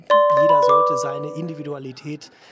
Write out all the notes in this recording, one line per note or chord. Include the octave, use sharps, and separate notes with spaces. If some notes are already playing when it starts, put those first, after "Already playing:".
D5 C6
C6
D5
B5
B4
D6